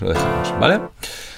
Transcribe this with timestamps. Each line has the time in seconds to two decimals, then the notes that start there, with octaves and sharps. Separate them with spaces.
0.14 C#3 F3 A3 B3 D4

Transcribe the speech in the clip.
lo dejamos, ¿vale?